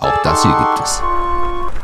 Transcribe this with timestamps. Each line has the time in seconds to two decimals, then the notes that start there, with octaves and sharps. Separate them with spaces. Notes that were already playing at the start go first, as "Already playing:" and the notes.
0.04 G#4 A4 D5 G#5 A5 E6
0.25 D#4 G4 A4 F#5 C6 C#6
0.78 D5
1.02 F4 C#6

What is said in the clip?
auch das hier gibt es.